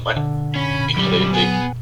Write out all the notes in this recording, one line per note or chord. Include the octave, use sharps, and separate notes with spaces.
D3
C#4 B5
F2 F#3 G3
B3 G#4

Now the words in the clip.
money. You know, they they